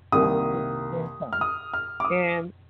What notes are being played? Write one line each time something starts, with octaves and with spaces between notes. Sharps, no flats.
C2 C3 D#3 A#3 D#6
F6
D#6
F6
D6
D#6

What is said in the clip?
on a fixed income. And,